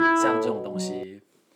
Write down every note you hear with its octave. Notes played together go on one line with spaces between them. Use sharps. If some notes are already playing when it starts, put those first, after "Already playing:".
Already playing: E4
A2
B2
F#3